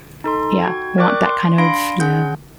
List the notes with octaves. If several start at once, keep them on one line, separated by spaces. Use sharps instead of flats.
D#4 A4 C6
F#4 G5 G#6
A#4 D5 G5 C#6 D6 F#6
C6
D4 F5 B5 C6 A#6 D7
C#4 G#4 F#5 G6